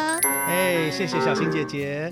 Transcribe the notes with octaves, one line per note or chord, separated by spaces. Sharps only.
C#3
F#3
C3
D#2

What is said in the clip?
哎，谢谢小新姐姐。